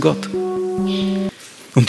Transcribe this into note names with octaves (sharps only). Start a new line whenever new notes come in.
G3
F#4
F#4
G3
G3